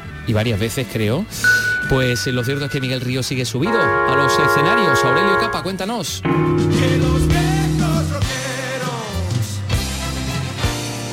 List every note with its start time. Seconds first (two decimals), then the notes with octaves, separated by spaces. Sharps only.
1.44 F#6
3.65 F4 G#4 A#4 C#5
6.25 D#3 F#3 C#4 F4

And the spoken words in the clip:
y varias veces creo, pues lo cierto es que Miguel Ríos sigue subido a los escenarios. Aurelio Capa, cuéntanos.